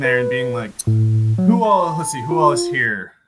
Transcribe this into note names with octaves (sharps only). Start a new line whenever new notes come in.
B4
A2
F#3
A5
F4